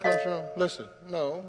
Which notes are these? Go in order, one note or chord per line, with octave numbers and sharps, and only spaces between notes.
A4 C#5 D#5 F5